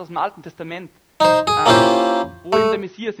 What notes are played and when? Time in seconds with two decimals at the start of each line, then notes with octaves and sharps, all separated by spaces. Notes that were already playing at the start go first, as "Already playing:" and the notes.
1.20 D#4 C5
1.47 G#4
1.66 A#3 C#4 E4 F4 G4 C5
2.53 A3